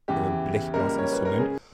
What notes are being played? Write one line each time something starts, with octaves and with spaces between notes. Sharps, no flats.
E2 C#3 E3 G4
C#2 C#3 G3 A#3 A#4
C#5
B4
A#4
C#3 G#3 G#4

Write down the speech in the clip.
äh, Blechblasinstrument,